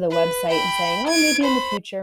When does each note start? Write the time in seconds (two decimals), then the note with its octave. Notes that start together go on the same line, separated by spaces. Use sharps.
0.11 B4
0.50 G5 B5
1.07 G#6 D7
1.43 C5 B5